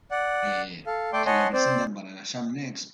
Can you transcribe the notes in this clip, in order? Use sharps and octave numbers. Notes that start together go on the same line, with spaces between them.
D5 F#5
A4 F5
A3 A4 D5 G5 C6 D6
C#5 D#5 F#5 G#5 A5 C6
C4 C5 D5